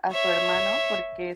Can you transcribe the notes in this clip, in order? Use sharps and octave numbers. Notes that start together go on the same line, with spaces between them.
C#5 E5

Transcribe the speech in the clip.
a su hermano porque